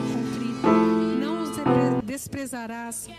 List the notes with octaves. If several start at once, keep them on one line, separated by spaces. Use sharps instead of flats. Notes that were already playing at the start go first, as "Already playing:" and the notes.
Already playing: C3 E3 A3
F3 A3 E4
C3 F3 B3